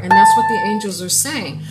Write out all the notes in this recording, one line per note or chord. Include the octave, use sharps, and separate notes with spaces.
A5